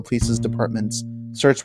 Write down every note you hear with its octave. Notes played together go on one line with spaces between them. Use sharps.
A#2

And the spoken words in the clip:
Police Department's search